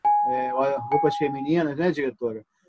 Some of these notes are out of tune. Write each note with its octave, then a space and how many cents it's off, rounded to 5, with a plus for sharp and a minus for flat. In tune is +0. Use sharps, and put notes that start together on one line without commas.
G#5 +0
G#5 -20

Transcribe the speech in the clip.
é, roupas femininas, né, diretora?